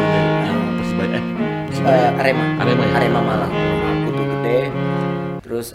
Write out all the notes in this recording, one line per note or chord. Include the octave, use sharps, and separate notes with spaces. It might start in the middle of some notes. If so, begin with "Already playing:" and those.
Already playing: D#3 G#3
F3 A#3
D#3 G#3
C#3 F3
D#3
C#3 F3
D#3 G#3
D#3
C#3
C#3 F3